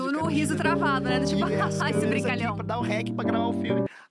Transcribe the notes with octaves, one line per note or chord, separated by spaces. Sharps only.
G2 D#3 G#3
C#2 C#3 G3 C#4
E2 D#3 G3 C#4
G#2 D#3 G3
G#2 E3 G3 A#3 C#4
A#1 G#2 E3
A#2 G3 A#3 E4
G2 G3 A#3 C#4 E4
B2 G3 C#4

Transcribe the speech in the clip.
tu o cara no riso travado, né? Do tipo, E ai, esse câmeras aqui brincalhão. pra dar o rec pra gravar o filme.